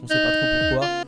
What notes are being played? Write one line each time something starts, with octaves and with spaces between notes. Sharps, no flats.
D#4
F4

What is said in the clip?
On sait pas trop pourquoi.